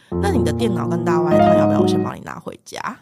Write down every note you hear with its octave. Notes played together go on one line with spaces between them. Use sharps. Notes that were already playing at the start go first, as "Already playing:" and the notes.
F2
A#2
A#2
F3
F3
G#2 D#5
F5
D#5
G#2
F#3